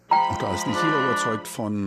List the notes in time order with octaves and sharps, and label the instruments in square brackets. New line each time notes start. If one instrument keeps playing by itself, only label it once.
[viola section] F3 G#3 B5 [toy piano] G5 A#5
[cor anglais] D4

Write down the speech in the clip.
Auch da ist nicht jeder überzeugt von.